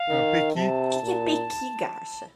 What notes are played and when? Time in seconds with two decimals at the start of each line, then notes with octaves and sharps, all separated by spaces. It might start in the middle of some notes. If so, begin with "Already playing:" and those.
Already playing: F5
0.09 D#3
0.55 C3 A5
1.03 A#2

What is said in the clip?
Ah, Pequi O que, que é pequi, Gacha?